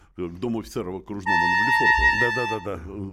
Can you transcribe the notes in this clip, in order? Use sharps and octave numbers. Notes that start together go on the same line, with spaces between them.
A5 A#5